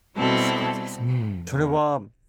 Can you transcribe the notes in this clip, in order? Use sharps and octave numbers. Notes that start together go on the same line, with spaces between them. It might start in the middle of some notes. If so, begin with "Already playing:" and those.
B2 G3 C4 E4 A4
E2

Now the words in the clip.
すごいですね。それは